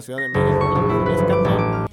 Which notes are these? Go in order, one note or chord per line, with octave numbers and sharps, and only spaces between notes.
A#6
F#1
D2
C#6
A#1
E4
B4
G1
D6
A1
D6
F6